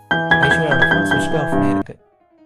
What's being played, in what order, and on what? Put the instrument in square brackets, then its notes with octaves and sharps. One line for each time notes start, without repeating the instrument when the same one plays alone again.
[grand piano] E3 G6
E3 G#6
G6
E3 G#6
E3 G6
G#6
G2 G6
E3 G6
E3
G2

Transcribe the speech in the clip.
ஐஸ்வர்யாவோட ஃபோன் ஸ்விட்ச் ஆஃப்னே இருக்குது